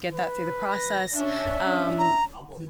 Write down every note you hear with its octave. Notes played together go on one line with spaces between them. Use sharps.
B4
A#6
C#4 D4 E5
A#5